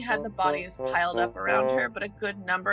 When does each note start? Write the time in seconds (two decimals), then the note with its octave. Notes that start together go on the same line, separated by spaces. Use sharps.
0.10 D3
0.44 D3
0.79 C3
1.13 A#2
1.47 C3